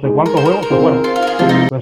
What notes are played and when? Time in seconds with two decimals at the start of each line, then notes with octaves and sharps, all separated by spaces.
0.03 G#3 D#4 G#4
0.26 A#4
0.37 C5
0.45 A#4
0.63 A#4
0.70 D#3 C4 F4 G#4 C5
1.04 F4
1.16 F4
1.22 A#4
1.27 G#4
1.39 C3 F3 G#3 F4
1.49 D#4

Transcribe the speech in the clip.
sé cuántos juegos se fueron. Toda